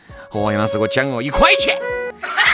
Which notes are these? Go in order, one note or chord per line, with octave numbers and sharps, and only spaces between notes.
C#5
C#5
B4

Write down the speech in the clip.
哦，杨老师给我讲哦，一块钱，